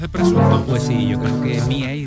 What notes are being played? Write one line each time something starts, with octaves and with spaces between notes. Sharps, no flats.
A2 F#3 F4
G2 C#3 F3 A3 A#3 C#4
B2 D3